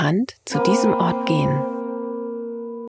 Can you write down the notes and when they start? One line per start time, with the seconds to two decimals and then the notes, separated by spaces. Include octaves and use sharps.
0.52 A#3 C4 B4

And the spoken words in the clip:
Hand zu diesem Ort gehen.